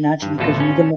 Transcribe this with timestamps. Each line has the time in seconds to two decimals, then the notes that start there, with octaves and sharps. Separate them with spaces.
0.22 G2
0.38 A1 D2 B2 F4 A4
0.60 C#4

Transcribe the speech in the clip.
način i kažem idemo